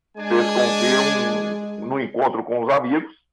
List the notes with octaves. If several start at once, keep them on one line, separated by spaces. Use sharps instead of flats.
G#3 D4 G#5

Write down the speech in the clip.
fez com que, um, no encontro com os amigos,